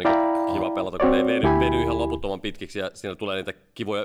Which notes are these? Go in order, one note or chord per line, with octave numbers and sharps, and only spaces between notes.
E4 D5 F5 G5 A#5 B5
C4 F#4 C#5 D5
D2 E4 G4 G#5 B5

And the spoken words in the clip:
niinku kiva pelata, kun ne ei veny, veny ihan loputtoman pitkiksi ja siinä tulee niitä kivoja